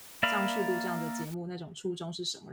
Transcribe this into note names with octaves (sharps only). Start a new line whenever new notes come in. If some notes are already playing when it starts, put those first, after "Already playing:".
A#3 D5 E5 F5 B5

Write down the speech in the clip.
上去录这样的节目，那种初衷是什么？